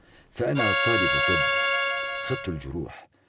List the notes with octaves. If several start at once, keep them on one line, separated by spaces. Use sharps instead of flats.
C#5 F5